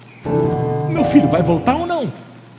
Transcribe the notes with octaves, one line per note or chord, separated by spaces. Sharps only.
C3 E3 F3 A3 D4 A4
B2 D3
E2 A#2 D5 F5